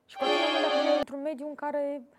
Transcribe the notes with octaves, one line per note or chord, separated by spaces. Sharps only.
D4 F4 G#4 C#5 D5 G5
C#4 D5 F#5